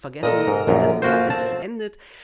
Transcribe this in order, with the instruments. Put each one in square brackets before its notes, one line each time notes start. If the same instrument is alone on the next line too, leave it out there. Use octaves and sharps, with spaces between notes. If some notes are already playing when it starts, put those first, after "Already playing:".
[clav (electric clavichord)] A#2 [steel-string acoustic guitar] A4 A#4 D#5
[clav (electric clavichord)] G#2
A#1 F#2
[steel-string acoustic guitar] A#3 F4 [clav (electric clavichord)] C#4 F#4 C5
[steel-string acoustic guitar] C4 [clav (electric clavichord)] A5